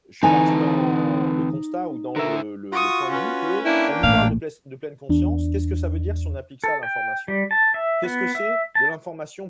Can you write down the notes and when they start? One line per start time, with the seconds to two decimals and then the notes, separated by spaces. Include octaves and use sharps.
0.23 D2 E3 C4 D#4 A4 B4 G#5 A5
2.16 D3 A4 A#4 E5
2.72 F4 F#4 C#6 D#6
3.10 C#4 B4
3.65 A#3 D4 E4 G5
4.03 A1 A#2 F5
5.09 E2 D4
6.64 A4
6.83 G5
7.28 G3
7.51 A5
7.74 E5
8.03 B3
8.35 E5
8.75 A5